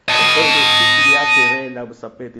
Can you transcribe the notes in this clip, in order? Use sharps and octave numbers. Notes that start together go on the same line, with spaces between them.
D#5 A5